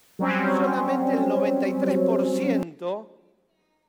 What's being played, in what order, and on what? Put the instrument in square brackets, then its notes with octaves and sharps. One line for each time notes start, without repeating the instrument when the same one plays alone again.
[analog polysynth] F#3 G3 C4 C#4